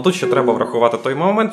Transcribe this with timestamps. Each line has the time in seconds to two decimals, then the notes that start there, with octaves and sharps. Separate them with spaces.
0.24 F#4
0.31 B4
0.38 B3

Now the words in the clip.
тут ще треба врахувати той момент,